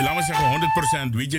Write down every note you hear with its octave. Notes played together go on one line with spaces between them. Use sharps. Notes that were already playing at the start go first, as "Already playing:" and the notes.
Already playing: G5
A5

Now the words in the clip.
laat me zeggen, 100% weet je